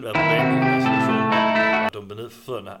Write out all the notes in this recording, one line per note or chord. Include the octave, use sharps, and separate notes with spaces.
D#3 E4
C3 F#4
C3 G4
A2 A4
A3
D#4 E4
A3 E4
F#4